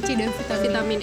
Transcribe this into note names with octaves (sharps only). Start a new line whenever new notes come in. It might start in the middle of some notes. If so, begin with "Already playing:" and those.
G4
A4
B4
C#5
G3 D5
D4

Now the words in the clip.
C dan vitamin, Vitamin